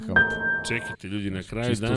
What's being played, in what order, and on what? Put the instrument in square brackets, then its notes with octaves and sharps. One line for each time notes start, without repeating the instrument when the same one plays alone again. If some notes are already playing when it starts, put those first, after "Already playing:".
Already playing: [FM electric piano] A3
[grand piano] G6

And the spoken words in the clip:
Hamiltona. Čekajte, ljudi, na kraju Čisto dana...